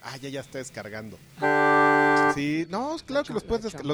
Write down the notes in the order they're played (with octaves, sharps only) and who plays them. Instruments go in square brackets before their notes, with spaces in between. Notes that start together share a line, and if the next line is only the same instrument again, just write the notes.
[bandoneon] D3 D4 G4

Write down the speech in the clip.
Ah, ya, ya está descargando. Sí, no, claro que los puedes los de